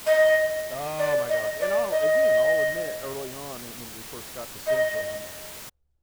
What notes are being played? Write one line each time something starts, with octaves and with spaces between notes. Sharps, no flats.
D#5
D5
D#5
D5
D#5
D#5